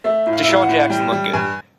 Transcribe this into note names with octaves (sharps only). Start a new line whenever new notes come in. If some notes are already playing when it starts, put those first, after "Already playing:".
A3 E5
A2
F5
E5
A2 F5
F#5
A2
G3 G5
G3
G2 G#5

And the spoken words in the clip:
DeSean Jackson looked good.